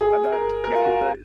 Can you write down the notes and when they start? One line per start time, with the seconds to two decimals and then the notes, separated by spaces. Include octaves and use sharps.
0.01 G#4
0.32 A#4
0.64 A#4
0.75 F4
0.85 F#4